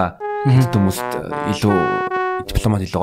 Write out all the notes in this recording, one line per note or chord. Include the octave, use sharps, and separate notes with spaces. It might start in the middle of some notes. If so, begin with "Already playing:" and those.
G#4
F3
B2
D3
F#4
F#4
G2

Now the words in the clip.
хятад хүмүүст илүү дипломат илүү